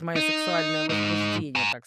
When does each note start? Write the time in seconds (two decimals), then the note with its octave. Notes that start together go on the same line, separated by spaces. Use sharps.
0.16 D#4
0.90 G#2 D#4
1.56 G#5 A#5